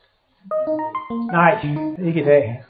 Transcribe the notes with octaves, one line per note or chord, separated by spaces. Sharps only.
D#5
D#4
A#5
C6
A#3
F#5
A5
D3
D#4